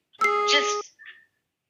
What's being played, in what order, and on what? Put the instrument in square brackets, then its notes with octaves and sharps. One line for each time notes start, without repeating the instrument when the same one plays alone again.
[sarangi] G#4 [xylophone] E6 C7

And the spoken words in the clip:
just,